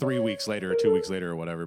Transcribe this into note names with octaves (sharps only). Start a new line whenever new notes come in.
C#5
A#4
A4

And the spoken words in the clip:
three weeks later or two weeks later or whatever.